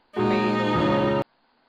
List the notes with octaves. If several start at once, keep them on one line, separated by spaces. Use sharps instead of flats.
A#2 G#3 D#4 F#4
C#2 C#3 G#3 C#4